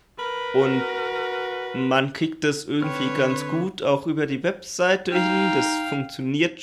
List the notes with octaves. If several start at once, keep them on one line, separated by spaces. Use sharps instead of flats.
A#4 B4 B5
F#4
D3 C4 B4 C#5 G5 F6
D#4 F5 G5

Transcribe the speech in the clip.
Und man kriegt das irgendwie ganz gut auch über die Webseite hin. Das funktioniert